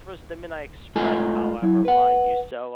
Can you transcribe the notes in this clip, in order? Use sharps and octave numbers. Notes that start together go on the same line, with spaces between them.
G#2 A3 F4 A4 D#5 G#5
F#3 E4
B4 F#5